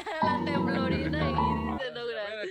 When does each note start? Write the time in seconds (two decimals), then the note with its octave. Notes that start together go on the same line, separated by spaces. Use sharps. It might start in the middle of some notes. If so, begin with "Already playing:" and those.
0.22 F#2 B5
0.39 E3
0.55 F#2 B5
0.72 G#3
0.89 D#2
1.05 D#3
1.21 D#2 C#6
1.38 A3 B5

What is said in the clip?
la temblorina ahí, dice, no, gracias.